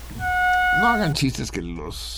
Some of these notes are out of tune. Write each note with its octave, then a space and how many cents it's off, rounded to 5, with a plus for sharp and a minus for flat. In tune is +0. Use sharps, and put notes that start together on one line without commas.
F#5 -25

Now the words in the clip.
No hagan chistes que los